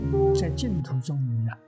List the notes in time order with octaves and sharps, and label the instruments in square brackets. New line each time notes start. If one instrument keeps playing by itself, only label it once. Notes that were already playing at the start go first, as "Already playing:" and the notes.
Already playing: [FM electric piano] D#2 C#3 G#3 C#4 F4
[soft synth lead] G4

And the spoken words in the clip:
在净土中呢，